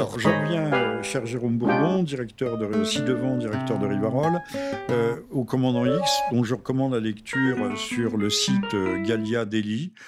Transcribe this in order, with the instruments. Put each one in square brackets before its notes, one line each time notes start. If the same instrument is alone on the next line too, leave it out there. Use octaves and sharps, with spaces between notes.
[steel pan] G#3 C5 C#5 D#5 A#5 B5
G4 B4 D5 F5 G#5
G#3 C#4 D4 F4 G4 G5
[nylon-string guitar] D#5
A3
D4
C3
G#5
C#4
G4
C#3
[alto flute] C#5
[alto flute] A4 [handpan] C#5 D5
[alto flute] G#5
[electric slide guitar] A#4
F#4
B3
A3
B3
G#4
G3
A#4
E4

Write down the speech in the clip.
Alors, j'en reviens, cher Jérôme Bourbon, directeur de ci devant, directeur de Rivarol, au commandant X, dont je recommande recommande la lecture sur le site Galia Delhi.